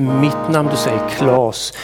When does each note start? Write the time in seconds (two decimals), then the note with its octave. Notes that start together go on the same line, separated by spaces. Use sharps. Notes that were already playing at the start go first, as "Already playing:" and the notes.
0.05 A#2 G#3 D#4
0.62 A#2 G#3 D#4
1.18 C3 G3 C4 F4